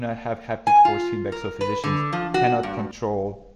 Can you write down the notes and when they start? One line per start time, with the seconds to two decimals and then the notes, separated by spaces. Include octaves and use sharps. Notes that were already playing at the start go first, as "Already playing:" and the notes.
0.67 G#5
0.85 F4
1.32 A#4
1.61 B4
1.84 D3
2.13 F3
2.34 F#4
2.63 G2